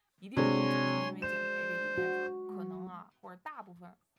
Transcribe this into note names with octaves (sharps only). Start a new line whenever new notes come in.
C3 G#3 D4 F#4 G#4 C#5 G#5 C6
C5 E7
F#4